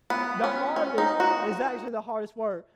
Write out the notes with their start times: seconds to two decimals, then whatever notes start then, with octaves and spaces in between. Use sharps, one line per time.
0.10 B3
0.44 C#4
0.76 C#4
0.98 D#4
1.20 F#4